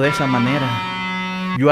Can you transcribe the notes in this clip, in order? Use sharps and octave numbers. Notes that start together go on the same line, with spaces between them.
G3
F#3